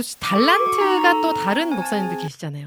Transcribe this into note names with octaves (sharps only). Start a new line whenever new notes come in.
D6
A4 C#6
D6
F#4
C#6
D#4 A#5
A4
C4
C4
C4 G#5
A5
G#4 G#5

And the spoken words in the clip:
그 달란트가 또 다른 목사님들 계시잖아요.